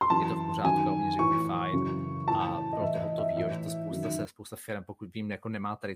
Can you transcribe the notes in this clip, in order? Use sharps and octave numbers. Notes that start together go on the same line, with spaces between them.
C6
F#2 E3 A5
F#2 D#3 G#5
A2 E3 C#6
F#2 C#3 E3
A2 E3 A5
D#5
A2 E3 E5
D#5
E5
A2 E3 E5
F#2 D#3